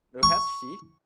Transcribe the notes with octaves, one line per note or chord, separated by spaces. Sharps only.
C#6